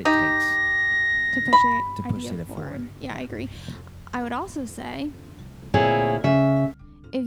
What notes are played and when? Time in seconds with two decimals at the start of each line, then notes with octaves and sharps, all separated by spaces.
0.05 D#4 G4 A#6
1.53 B5
5.74 D2 A#2 C4 E4 G#4 C#5
6.24 C#3 E5